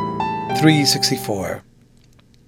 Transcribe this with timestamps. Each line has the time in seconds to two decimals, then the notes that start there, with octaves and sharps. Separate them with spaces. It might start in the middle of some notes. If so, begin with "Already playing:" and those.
Already playing: A2 E3 G3 B5
0.20 A5
0.49 B2 G3 G5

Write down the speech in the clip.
364.